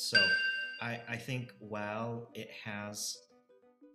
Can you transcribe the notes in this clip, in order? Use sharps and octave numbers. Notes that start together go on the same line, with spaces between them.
G6 F7